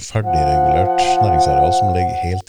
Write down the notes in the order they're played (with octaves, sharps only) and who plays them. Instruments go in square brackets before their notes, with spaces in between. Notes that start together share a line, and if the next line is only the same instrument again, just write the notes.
[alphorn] F3 [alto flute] F#5